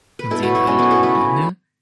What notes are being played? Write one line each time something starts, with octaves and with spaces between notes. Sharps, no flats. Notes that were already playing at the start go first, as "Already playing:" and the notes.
B4
B2 E4 A4
F#4 B4
F#3
E4 A4
B2 C#4
B3 E4
A3
E4 A4
C#3 F#4 B4
E3